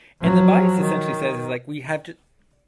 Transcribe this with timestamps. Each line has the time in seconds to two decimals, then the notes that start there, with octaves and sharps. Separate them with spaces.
0.20 F3 F#3
0.80 D#3